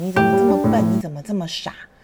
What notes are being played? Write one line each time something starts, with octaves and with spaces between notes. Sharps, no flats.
A2 G4
G3
D4
A2
A2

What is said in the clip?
你怎么这么笨？你怎么这么傻？”